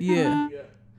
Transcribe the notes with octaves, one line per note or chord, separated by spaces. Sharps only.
D#4
C4
D4